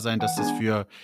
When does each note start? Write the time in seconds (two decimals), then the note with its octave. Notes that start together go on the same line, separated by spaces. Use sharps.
0.19 E3 F#5
0.37 G#3 B3 D4 G#5